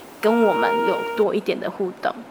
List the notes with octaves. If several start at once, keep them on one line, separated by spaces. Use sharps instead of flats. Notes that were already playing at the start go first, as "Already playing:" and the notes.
A#4